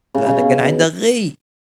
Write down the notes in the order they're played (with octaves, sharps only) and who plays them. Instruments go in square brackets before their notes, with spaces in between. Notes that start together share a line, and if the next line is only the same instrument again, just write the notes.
[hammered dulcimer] C#3
C#3
B2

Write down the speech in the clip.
لأن كان عندك غي.